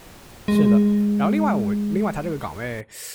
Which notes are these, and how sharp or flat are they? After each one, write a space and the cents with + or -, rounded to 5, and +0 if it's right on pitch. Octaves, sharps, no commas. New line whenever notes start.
G#3 -10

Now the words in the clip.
是的，然后另外我另外他这个岗位，